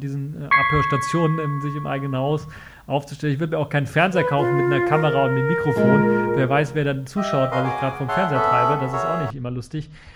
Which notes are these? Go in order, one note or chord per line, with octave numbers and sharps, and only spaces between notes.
C#6 G#6 B6 C7
B4
F4
A#4
A#2 G#3
G4 D#5 E5
C#4 A#4 B4 D#5 F5 C6
F#4 G#4 G#5 D6
G#4 C#5 E5 F#5 A5 C6
B3 C#4 A4 E5 B5
F#4 G#4 A#4 C#5 E5